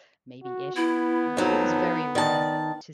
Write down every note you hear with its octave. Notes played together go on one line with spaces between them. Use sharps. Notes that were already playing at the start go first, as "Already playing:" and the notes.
F#4
B3 E4
F2 F#3 D#4 A4
D#3 D5 A5